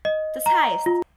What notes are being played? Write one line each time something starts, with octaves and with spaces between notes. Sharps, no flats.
D#5
A#5
F4